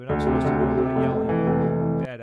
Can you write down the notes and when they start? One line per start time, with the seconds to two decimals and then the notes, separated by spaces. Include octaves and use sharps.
0.09 D2
0.27 C3
0.44 D2
0.61 C3
0.78 C3
0.95 F1
1.12 F1
1.29 E3
1.47 F1
1.63 F1
1.81 E3